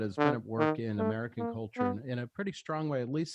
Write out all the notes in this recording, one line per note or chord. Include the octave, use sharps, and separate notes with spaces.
D3
D#3
A3
A#3
B3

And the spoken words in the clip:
has been at work in American culture in, in a pretty strong way, at least